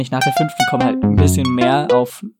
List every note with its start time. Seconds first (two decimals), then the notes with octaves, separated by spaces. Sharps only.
0.21 G5
0.37 F5
0.60 F#5
0.80 C4
1.03 G#2
1.18 F#2
1.45 C#6
1.61 F4
1.90 B4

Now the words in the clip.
ich nach der fünften komme, halt ein bisschen mehr auf